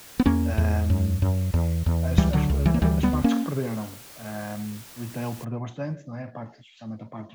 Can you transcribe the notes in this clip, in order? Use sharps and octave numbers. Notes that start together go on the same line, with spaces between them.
B3
E2 A#3 C#4
E2
F#2
F#2
E2
E2
C#2 E3 G3
D3 F#3
C#2
E3 G3
A#3
D2 E3 G3
G3 B3
D2
A#3 C#4